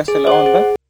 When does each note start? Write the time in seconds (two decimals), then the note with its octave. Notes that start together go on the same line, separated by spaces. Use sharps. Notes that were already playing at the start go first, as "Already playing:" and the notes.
0.08 G#4
0.27 C5 F#5
0.46 G#4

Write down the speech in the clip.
hace la onda,